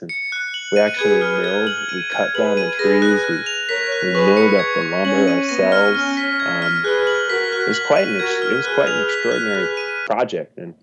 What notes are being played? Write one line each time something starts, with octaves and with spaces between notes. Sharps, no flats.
C#7
F#6
F#7
D#7
G#4 B4 G#6
F6
G#6
F#7
D#7
G#6
G#4 B4 F#7
D#7
G#4 B4 A#6
F#6
F#6
F7
A#4 C#5 B6
F#6
G#4 B4 C#6
C#7
G#6
C#6
C#4 F#7
D#7
B3 A#6
F6
C#4 F6
B6
G#6
F6
G#4 B4 F#6
F#7
F#4 A#4 B6
F#6
F#7
D#7
F#4 A#4 G#6
F6
G#4 B4 F#6
F7
B6
F#6
G#4 B4 F#6
D#7